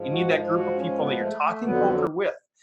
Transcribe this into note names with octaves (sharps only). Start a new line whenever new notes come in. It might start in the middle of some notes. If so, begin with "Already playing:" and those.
Already playing: G#2 F3
F#4
F#4
C#4
B3
A3
A3
F2 D3 F#3 B3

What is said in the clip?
You need that group of people that you're talking poker with.